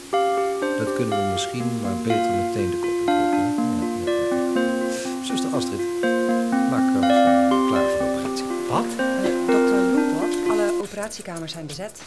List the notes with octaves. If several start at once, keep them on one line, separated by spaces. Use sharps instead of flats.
G4 F5
G4
D4 C5
G4
G4 F5
G4
A#3
A#3
F4 F5
F4
F4
F4
D4 F5
D4
A#3
F4
F4 D5
C4
A#3 C5
F4
C4
C4
F4
F4
A#3 C5
A#3
C4
C4
C4 F5
D5
F5
C4
G4 C6
G4 D5
C4
G4
F4
A#3
C4 C5
F4
C4 A#4
C4
D4
F4
F4